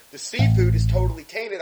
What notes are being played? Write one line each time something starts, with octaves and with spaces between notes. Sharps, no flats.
A1